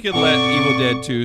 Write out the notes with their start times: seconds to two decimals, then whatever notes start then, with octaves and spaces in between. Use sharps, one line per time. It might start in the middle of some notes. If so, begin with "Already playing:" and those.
0.13 G2 B2 C4 A4 D5 F#5 C#6 D6